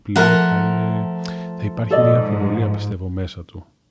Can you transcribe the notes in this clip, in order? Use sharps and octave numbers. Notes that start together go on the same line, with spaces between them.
F3 A3 A#4 F#5
G#2 A4 D5 D#5